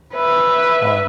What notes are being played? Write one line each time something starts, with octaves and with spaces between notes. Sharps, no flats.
B4 E5